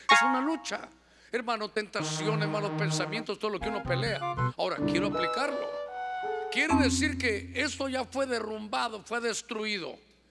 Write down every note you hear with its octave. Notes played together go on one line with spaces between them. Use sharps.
F5 G#5 A#5 C#6
D#3
C4 A#4 F5 G#5
C3 B3 C4
C#3 F#6
F4 F5 D6
B2 G3 A4 B4 C6
C2 D3 D5
B4 D#5 G#5 E6
D5
F#5
G#4 A4
F2 C4 C#4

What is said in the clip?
es una lucha. Hermano, tentaciones, malos pensamientos, todo lo que uno pelea. Ahora, quiero aplicarlo. Quiere decir que esto ya fue derrumbado, fue destruido,